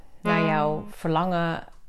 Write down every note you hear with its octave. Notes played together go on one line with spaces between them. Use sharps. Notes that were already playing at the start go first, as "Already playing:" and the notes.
G#3